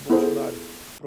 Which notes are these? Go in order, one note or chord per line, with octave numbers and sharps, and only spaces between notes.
B3 E4 F4 G#4 A4 C5